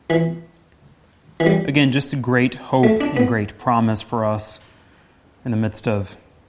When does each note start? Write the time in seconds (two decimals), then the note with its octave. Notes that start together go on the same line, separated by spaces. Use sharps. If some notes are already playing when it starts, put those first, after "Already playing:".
0.10 E3
1.40 E3
1.46 G3
2.83 A3
3.01 D4
3.17 B3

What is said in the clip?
Again, just a great hope and great promise for us in the midst of